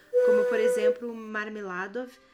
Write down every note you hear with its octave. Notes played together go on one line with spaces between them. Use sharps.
B4